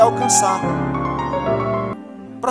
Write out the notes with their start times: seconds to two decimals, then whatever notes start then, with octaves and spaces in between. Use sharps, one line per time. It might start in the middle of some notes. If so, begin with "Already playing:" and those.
Already playing: A#2 G3 A#3 C#4 G#5
0.22 G5
0.35 G#5
0.49 C6
0.62 C#2 C#3 F3 G#3 C4
0.94 C#6
1.05 C6
1.19 A#5
1.33 C#5
1.46 A#2 G3 A#3 E5
1.60 C#6
1.74 C6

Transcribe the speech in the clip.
alcançar, para